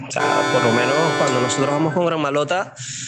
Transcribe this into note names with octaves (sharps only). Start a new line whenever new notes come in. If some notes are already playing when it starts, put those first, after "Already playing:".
D3 E3 G4 A4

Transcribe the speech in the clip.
O sea, por lo menos cuando nosotros vamos con Gran Malota,